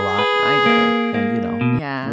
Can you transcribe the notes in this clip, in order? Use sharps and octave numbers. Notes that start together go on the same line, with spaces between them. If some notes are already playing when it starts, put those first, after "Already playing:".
Already playing: G#4
B4
A#3
A#3
B2